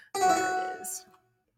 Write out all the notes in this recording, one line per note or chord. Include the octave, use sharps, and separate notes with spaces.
G4
F#4
E4
F#4